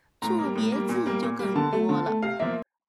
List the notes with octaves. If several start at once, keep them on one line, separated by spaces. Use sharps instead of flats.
A2 A#5
G3 A#3
A2
G3 A#3
A#2
G3 A#3
A#2
G3 A#3
D3 A5
A3
D3
A3
C3 F5
F3 A#3 E5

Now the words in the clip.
错别字就更多了。